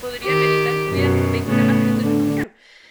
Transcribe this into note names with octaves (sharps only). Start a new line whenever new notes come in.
D#3 G4
F#2 B2
A2 C#3 B3
D3